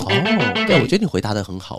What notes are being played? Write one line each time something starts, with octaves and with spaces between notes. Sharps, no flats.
G3
A3
B3
A3
E3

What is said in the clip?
哦，对，我觉得你回答的很好。